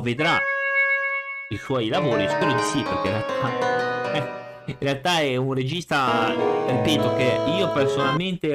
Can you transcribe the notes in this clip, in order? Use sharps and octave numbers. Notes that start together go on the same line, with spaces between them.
C#5
D3
A3
D#4
G#3
G5
C#4
C#5
C4
B2
B3
D#5
G3
B2 A#3 D#4 E4
D#3 F4 G#4 F#5
A2 B3
E4
C#3 G#4
F3 C4 C5